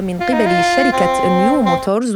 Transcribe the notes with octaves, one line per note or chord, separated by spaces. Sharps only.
F4
D#4
F4
C4
C4